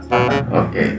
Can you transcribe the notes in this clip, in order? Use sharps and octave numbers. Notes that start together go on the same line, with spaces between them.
B2
C#3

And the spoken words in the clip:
Selatan. Oke,